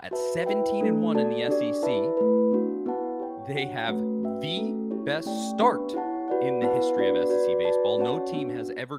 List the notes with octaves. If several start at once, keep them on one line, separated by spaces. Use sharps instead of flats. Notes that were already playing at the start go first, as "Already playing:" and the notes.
F#4 B4 E5 A5
E4 B4 E5 G5
A3 D4 A4
F#4 A4 D5 A5
D4 G4 D5
E4 B4 E5 A5
A3 E4 B4
B3 D4 F#4
B3 E4 B4 F#5 A5
G4 C#5 G5
D4 F#4 C#5 F#5
A3 C#4 F#4 B4
C#4 F#4 B4 E5 G5
A3 C#4 F#4 A4
E4 G4 C#5
A3 C#4 G4 D5 G5
B3 D4 G4 B4
E4 G4 C#5 F#5 A5
F#4 B4 D5 F#5
B3 E4 B4 F#5 A5
B3 D4 F#4 B4 D5
F#4 B4 D5
F#4 B4 D5 A5
C#4 F#4 C#5 F#5 A5
B3 D4 F#4